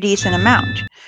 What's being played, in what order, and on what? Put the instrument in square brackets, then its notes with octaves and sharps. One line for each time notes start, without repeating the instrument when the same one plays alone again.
[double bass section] A1 G2 A#3 [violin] E6 A6